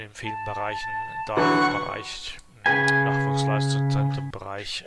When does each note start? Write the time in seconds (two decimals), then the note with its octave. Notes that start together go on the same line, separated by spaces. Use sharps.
0.24 A5
1.37 D3 E3 F#3 F#5 C#6
2.66 C#3 G#4 B4 G#5